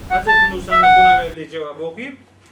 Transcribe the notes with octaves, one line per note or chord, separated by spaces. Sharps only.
F#5
A5
E5
F#5